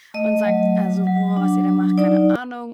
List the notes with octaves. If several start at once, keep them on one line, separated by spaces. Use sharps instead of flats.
A3 D#5
F#3
F#3
F#3
D4
F#3
D#4 D5